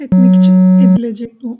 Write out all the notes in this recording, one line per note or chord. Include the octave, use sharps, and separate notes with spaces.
F#3